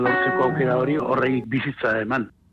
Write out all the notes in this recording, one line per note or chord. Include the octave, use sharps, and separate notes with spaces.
C#4 F#4 F#5
F#3
D#3
C#4
F#3
G#4